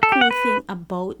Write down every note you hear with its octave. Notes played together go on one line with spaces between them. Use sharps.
A4
G4
F#5
B4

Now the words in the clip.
cool thing about